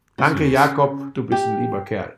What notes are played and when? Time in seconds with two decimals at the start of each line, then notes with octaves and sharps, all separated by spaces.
0.18 C#3
1.32 G4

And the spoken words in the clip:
Danke, Jakob, du bist ein lieber Kerl.